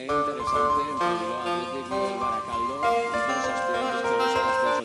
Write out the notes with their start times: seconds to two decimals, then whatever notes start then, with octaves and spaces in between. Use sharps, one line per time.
0.09 D3 D6
0.40 C6
0.47 D6
0.55 D3 C6
0.70 C6
1.00 F3
1.45 F3
1.91 G3 C6
2.21 D6
2.52 C6
2.83 A#3 F5
3.14 D5
3.29 C4
3.44 C5
3.74 A#3 C5
3.82 C4
3.90 A#3
4.04 A#4
4.19 C4
4.36 C5
4.65 D4